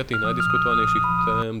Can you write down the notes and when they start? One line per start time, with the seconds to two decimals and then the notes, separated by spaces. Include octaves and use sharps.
0.14 F6
0.24 F3 D#6
0.40 F6
0.46 A#2 D#6
0.56 F6
0.67 A#1 D#6
0.88 A#1 D#6
1.04 F3 B5
1.19 D#6